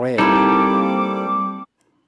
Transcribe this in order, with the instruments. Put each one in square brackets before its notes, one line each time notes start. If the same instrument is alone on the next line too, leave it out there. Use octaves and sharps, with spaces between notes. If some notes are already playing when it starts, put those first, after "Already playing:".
[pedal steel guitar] G3 A4 [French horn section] A#3 C4 [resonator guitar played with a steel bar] D#4 E4 [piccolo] D6